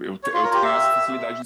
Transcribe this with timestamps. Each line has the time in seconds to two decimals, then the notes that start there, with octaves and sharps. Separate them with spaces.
0.23 C#5
0.34 F4
0.44 A#4
0.54 G4
0.64 E5